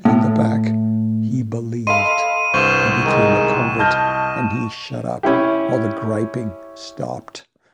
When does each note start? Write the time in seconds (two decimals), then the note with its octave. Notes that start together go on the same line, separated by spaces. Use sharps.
0.05 A2
1.87 A4 D#5 F5 B5 C6 D#7
2.54 C2 G2 C5 C#6 F6 E7
3.05 D#3 G#3 D#4
3.79 D#5 A5 F6 G6
5.23 C#4 E4 G4